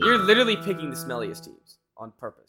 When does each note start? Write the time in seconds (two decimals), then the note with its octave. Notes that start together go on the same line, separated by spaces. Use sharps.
0.02 E3 D6 E6 F6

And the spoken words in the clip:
You're literally picking the smelliest teams on purpose.